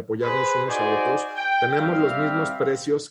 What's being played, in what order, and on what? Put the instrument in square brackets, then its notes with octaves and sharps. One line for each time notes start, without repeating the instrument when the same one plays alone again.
[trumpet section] G#4 B4 C5
D#4 F#4 G#4 C5 D5 G#5
G5
G3 C4 E5 F5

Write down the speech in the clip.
apoyarnos unos a otros, tenemos los mismos precios